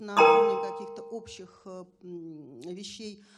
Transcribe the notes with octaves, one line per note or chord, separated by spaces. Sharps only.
A#4 G5 A#5 C6 D#6